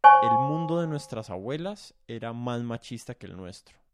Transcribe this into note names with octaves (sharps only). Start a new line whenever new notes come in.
C5 G#5 C#6